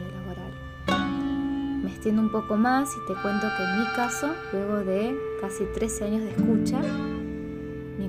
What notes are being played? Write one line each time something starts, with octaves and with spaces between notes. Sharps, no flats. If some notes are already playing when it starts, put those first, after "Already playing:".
C#4 C#5 F#5
G5 F6
A#1
A#2
C#4 C5 D5